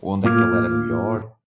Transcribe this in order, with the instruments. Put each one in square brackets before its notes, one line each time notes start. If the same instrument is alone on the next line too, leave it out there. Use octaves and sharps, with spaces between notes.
[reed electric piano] A2 A#3 F4 D6 F6 G#6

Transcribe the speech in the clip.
onde é que ele era melhor,